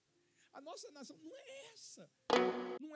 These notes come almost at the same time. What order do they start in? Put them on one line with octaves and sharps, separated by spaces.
F3 B3 F#3